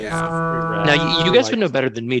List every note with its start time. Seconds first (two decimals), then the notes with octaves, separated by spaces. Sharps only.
0.09 E3
0.27 E3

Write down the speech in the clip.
Yeah. pretty. Now, you, you guys like- would know better than me.